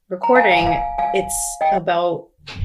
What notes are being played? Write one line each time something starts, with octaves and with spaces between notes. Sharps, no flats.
A#5
F5 G#5
F5 G#5
F5 G#5
F5 G#5
D#5 G5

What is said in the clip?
recording, it's about